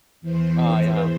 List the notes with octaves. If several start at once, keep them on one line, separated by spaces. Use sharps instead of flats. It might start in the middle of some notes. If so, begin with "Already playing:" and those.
E2 E3 C5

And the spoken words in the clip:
Ah, Unsere ja.